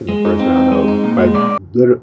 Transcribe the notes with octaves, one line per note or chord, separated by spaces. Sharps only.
G#3
D#4
C4
D#4
G#3
D#4
A#2
G#3
A#2 D5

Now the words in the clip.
in the first round though by literally